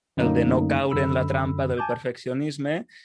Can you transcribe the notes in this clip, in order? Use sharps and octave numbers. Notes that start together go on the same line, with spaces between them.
F#2 D3 F#3 A3 A#3 D#4
F#2 D3 B5 E6
G#5 A5 D6 G6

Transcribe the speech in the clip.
el de no caure en la trampa del perfeccionisme